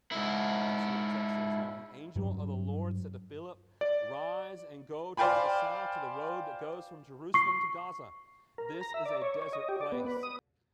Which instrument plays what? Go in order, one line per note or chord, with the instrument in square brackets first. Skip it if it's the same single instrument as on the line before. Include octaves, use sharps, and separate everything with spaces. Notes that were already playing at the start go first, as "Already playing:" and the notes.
[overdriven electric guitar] G#2 E4
[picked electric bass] G2 F#3
[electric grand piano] D5
[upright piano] C5 D5 F5 G5 G#5 B5
[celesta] C#6 C7
[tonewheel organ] A#4
A#5
E5
D5
C#5
C#5
D#5
G4
D5
B3
B4
D#6